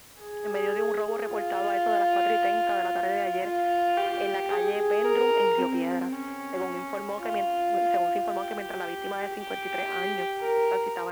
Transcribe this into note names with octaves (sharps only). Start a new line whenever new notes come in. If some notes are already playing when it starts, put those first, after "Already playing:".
G#4
F4
F4
G4
G#4
A#4
C4
C#4
F4
G4
G4
A#4